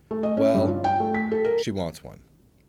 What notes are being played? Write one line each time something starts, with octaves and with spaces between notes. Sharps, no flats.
A3
D#5
C#4
G2
F4
G5
A3
B6
A4
A#4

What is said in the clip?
Well, she wants one.